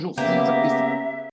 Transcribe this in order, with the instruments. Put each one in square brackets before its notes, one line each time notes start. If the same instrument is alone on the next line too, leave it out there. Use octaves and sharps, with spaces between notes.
[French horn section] C#3 B3 [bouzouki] A#3 G4 [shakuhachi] E5